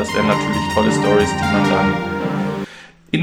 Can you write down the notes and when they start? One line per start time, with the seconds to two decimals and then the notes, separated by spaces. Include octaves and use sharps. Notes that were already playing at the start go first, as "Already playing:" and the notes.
Already playing: F2 G3 D4 A#5
0.08 C6
0.20 D3 G3 D4
0.31 A#5
0.53 F2 A#5
0.70 A#5
0.86 D3 G3 D4
1.03 G5
1.19 F2 A#5
1.42 F5
1.52 D3 G3 D4
1.64 A#4
1.86 F2
2.20 D3 G3 C4